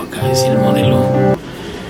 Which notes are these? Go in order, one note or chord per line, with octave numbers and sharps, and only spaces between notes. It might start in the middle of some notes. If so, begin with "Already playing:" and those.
C3
G3 D4 G4
C3
G3 D4 G4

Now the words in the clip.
acá, es el modelo